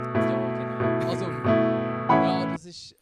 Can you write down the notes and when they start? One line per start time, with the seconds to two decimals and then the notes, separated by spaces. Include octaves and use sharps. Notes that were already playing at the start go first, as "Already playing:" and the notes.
Already playing: B2 A3 E6
0.15 B2 A3 E4
0.80 B2 A3 E4
1.44 B2 A3 E4
2.09 A2 E3 C#4 E4 F#5 B5